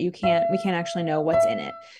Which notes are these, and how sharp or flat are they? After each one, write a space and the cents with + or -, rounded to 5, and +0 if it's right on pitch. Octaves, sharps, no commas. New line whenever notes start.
E5 +35
E5 +15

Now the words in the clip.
You can't, we can't actually know what's in it